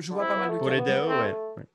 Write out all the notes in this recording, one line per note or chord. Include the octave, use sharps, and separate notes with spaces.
D3
C3 E4
B3
A3
B3
A3 C4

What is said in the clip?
je vois, pas mal de Pour les DAO, ouais.